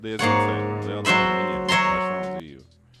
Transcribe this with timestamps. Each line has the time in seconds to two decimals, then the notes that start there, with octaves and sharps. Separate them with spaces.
0.19 G#2 A#3 C#5 F#5
1.05 F#3 F#4 C5 E5 B5
1.68 F#3 C#5 E5 A#5 C6